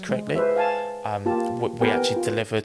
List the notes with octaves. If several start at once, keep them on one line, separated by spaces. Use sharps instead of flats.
G#3
G#4 B4 C5 E5
F5 G#5 A5
A#3 F4 G4 A5
B3 G4 A#4 B4 G5 G#5
F4